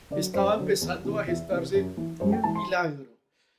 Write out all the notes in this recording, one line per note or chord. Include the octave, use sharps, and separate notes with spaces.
D3 D5
F#3
F#2 C5
D3 F#3
E2
C3 E3
E2 E5
C3 E3
F#2
E3
F#2 C5
G5
E3 A5
C6